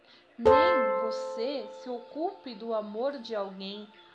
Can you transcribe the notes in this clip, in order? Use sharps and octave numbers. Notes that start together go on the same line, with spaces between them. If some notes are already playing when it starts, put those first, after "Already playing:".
A4 C5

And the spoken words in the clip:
Nem você se ocupe do amor de alguém